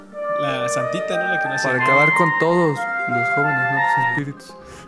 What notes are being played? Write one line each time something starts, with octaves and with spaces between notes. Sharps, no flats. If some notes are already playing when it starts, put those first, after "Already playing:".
D5
D5
D#5
G5
A5
C6
A#5
F5
F5
A5
A#5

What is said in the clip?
la santita, ¿no? La que no hacía Para nada. acabar con todos los jóvenes, no los espíritus.